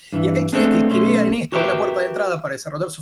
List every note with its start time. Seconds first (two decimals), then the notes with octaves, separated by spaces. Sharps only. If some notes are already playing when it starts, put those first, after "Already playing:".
0.13 G2 E3
0.52 G#3 A3 B3 C4 D4 G#4
0.90 B1 A3 C#4 C6
1.52 F#4 G4 A#4 B4 E5 G5